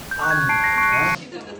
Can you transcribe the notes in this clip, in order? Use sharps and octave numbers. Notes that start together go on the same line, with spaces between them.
G6
C#6 F#6
G#6
A5 C7 D7
A#6 C7
C#6 F#6 C7 D7
C#7 D#7